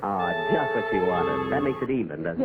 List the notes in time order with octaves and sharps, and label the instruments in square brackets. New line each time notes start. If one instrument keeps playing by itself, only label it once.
[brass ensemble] G#4 C#5 E5 [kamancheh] A4 [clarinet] A5
[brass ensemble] C2 F2 [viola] G#4 C#6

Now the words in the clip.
Oh, just what she wanted. That makes it even, doesn't it?